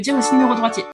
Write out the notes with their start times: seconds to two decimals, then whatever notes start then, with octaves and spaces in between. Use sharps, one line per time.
0.08 D4 F#4 A4
0.24 E6
0.39 D#6
0.54 D6
0.70 C#6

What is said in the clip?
dire aussi neurodroitier.